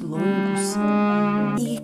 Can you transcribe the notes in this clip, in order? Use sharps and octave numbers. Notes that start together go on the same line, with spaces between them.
G3
G#3